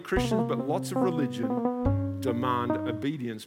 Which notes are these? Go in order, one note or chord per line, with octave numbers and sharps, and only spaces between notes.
C3 B3
A#3
A3
A#3
C4
C4
B3
C4
B3
A#3
B3
G2 C#4
D4
D#4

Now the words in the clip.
Christians, but lots of religion, demand obedience